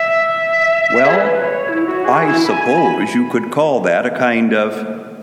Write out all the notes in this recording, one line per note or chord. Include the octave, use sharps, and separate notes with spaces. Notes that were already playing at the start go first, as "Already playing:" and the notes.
Already playing: E5
G#4
B4
C#5
E4
E4
F#4
G#4
E4
B5
G#5
G#5
B5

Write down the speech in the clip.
Well, I suppose you could call that a kind of